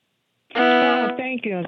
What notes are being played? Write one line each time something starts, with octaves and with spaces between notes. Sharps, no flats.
B3 E4